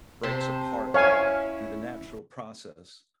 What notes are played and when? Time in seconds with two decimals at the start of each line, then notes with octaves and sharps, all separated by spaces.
0.23 C3 C5 A5
0.94 C#4 E4 C#5 F5 G#5